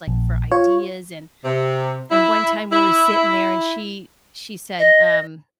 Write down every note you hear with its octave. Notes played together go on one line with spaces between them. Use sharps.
A#1
F4 C#5
C3
E4
E4
D#5